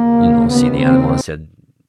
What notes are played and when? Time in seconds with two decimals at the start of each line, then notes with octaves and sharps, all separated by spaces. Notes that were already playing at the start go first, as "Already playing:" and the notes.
Already playing: D#2 C#3 A#3
0.50 B3
0.80 C4